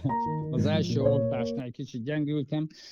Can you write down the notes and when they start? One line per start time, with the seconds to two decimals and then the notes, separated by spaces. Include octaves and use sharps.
0.09 A#3 A#5
0.26 D#3
0.42 D#3
0.57 G#2
0.73 F3
0.89 A#2
1.01 C5
1.05 A#2 C#5
1.21 A#3
1.37 A#3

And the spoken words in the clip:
az első oltásnál egy kicsit gyengültem,